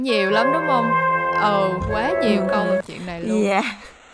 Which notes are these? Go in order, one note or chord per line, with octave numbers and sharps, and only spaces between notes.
C#5
G2 E3 C5
F2 E3
F2 E3 C#5
E5
C#5